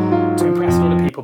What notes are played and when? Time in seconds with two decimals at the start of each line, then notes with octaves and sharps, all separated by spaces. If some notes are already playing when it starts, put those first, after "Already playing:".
Already playing: G#2 F#3
0.11 F4
0.40 F3
0.67 F2